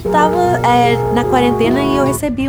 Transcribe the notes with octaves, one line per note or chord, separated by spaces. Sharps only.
F#3 G#4 A#4
B2
B2 G#4 A#4
A3 F#4 G#4
D#3 E4 F#4
C3